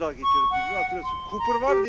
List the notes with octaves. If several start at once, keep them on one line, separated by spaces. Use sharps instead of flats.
C#6
F#5
C6
A#5
G4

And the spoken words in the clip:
dalga geçiyorduk biz bunu hatırlıyoruz. Cooper vardı